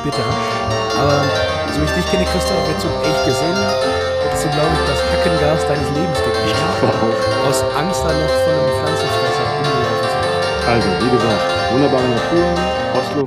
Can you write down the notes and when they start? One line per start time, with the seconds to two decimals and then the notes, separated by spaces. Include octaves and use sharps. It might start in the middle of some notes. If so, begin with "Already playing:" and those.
Already playing: A#3
0.12 A2 C6
0.32 A#3
0.51 G3
0.71 A2 A#5
0.90 A2 F5
1.10 C4 F5
1.23 A5
1.29 D#3
1.35 G5
1.49 D#3
1.68 G3
1.87 G3 A5
2.07 D#3 A#5
2.26 C4 C6
2.45 G2 C6
2.65 G3
2.85 C3
3.04 C3 F5
3.17 F5
3.24 C3
3.30 F5
3.42 C3
3.56 F5
3.62 C3
3.69 D#5
3.81 C4 A4
4.01 C4
4.21 D3
4.41 D3
4.52 F4
4.59 D3 G4
4.75 F3 A4
4.87 A#4
4.98 C4 C5
5.11 A#4
5.18 F3
5.24 A4
5.37 C4
5.56 D3
5.75 G3
5.95 C4
6.15 A2 A4
6.34 A2 C5
6.53 G3 A#4
6.73 A2
6.93 C4
7.11 A2
7.22 C5
7.31 C3 A#4
7.50 C3
7.70 C3
7.90 C3
8.09 C4 C5
8.28 C4 C5
8.48 C3
8.68 C3
8.87 C4 A4
9.00 F4
9.06 A3
9.13 F4
9.26 D3 D4
9.45 D3
9.64 A3 F4
9.84 C4
10.03 D3 G4
10.23 F3 A4
10.42 G3 A#4
10.62 D3 C5
10.81 D3 A#4
11.01 D3 G4
11.20 C4 D#4
11.30 F4
11.40 C4
11.49 F4
11.59 G3
11.78 D3
11.98 A#2 D#4
12.17 C4 D4
12.36 G3
12.56 C4 D#4
12.75 A#2
12.95 G3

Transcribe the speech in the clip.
bitter. Aber so wie ich dich kenne, Christoph, hättest du ein Elch gesehen, hättest du, glaube ich, das Hackengas deines Lebens gegeben. Ich glaube auch. Aus Angst dann noch von einem Pflanzenfresser umgelaufen zu werden. Also, wie gesagt, wunderbare Natur, Oslo